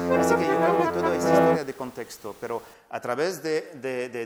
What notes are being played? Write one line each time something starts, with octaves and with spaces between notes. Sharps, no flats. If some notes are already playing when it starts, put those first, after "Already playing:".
Already playing: F2
E3 C5
A#4
F2 G4
E4
F4
F4
F2 E4
E4
E3 G3
G3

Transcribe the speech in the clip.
Así que yo creo que todo es historia de contexto, pero a través de, de,